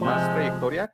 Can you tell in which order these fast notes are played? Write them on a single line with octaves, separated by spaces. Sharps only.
F3 C3 G#3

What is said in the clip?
más trayectoria